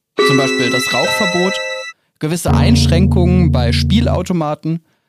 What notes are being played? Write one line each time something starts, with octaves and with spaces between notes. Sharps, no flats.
C4 F#4 G#4 E6 B6
C5 D#5 A5
E2 C#3 A#3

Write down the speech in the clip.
Zum Beispiel das Rauchverbot gewisse Einschränkungen bei Spielautomaten